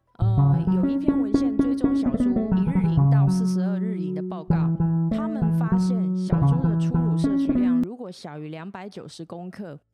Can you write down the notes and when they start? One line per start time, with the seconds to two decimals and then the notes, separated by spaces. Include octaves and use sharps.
0.22 A2
0.37 C#3
0.53 E3
0.67 F#3
0.83 C#4
1.08 C#4
1.34 C#4
1.59 C#4
1.84 C#4
2.06 B3
2.14 A3
2.20 B3
2.36 A3
2.52 F#3
2.67 E3
2.75 F#3
2.84 E3
2.97 C#3
3.27 F#3
4.50 E3
4.80 E3
5.11 A3
5.42 E3
5.72 F#3
6.32 E3
6.41 C#3
6.52 E3
6.64 E3
6.94 E3
7.24 C#4
7.49 C#4
7.55 B3